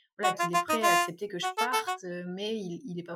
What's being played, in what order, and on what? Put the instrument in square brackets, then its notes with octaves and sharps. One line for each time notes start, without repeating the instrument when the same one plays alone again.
[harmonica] F#4
F4
F4
D#4
F4
F#4
A4
A4
F#4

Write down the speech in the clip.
voilà, qu'il est prêt à accepter que je parte, euh, mais il, il est pas